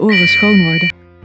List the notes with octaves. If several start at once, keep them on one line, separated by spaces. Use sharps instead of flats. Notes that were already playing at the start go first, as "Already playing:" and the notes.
A#6 B6 D7 F#7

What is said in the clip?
oren schoon worden.